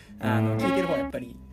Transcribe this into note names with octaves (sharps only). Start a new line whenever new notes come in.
A2
C#4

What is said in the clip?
あの、聞いてる方はやっぱり